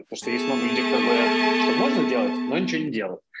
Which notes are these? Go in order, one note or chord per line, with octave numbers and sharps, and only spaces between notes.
A3 B3 G#4 A5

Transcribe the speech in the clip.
Потому что есть много людей, которые говорят, что можно делать, но ничего не делают.